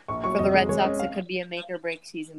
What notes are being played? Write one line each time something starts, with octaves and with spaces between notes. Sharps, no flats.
A#1 C#6
F#3 C#6
F1 D#5
G#3
G#3 C#5
D#5
C#4
F5